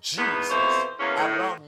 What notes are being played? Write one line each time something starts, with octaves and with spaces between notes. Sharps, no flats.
E2 G#2 B3
F2 B2 E3 C5 C#5
E2 F#3 A#3 C#4
A2